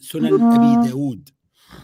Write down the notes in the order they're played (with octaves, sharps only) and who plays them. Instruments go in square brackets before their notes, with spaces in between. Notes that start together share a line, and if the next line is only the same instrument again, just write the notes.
[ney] A#3
G4
A#3